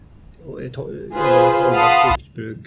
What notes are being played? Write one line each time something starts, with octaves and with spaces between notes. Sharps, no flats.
F4 G#4 B4 C5
F5 F#5 A5 B5 C6 D#6